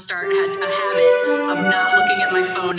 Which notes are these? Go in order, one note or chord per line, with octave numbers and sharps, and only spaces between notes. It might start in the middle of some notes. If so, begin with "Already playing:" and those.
G4
D5
B4
D4
F#5
F#4